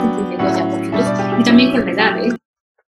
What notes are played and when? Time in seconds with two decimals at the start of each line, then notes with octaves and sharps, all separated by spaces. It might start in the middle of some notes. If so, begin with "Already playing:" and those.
Already playing: F#3 B3 D4 G5
0.39 A2 F#3 C#4 E4 F#5
0.92 B2 G3 D4 E5
1.05 D5
1.19 G4
1.32 G4
1.46 F#3 C#4 E4
1.98 F#3 A3 E4 G4